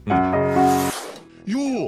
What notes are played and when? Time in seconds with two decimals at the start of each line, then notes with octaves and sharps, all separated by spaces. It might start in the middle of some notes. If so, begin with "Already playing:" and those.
0.10 F#2 F#5
0.33 C#3 D#5
0.55 F#2 F#4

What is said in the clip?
嗯，哟，